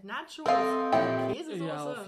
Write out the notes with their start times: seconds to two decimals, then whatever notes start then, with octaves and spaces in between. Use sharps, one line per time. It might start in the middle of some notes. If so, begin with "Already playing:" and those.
0.46 C4 A4 A#4 D#5 F5
0.92 A#2 F3 E4 G4 C#5 G5